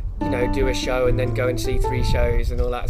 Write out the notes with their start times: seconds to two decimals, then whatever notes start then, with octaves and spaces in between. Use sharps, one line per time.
0.21 G2 D4
0.41 D4
0.62 D4
0.83 D4
1.02 A2 E4
1.23 F4
1.44 E4
1.64 G4
1.84 A2 A4